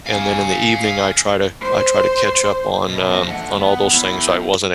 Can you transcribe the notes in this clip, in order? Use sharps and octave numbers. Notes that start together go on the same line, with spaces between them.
F5 G#5
C5
B2
F3 D#5
A3 F#5
B3
B3 E4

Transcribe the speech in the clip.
and then in the evening I try to I try to catch up on um, on all those things I wasn't